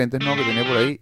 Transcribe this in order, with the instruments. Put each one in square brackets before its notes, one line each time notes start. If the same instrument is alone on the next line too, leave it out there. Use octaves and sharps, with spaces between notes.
[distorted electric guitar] A3
C4
G4
F3